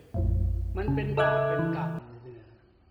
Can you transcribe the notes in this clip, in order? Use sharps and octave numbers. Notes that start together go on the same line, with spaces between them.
A1 F2 A2
C#3
A4 D#5 E5 D6 F#6 G#6
E3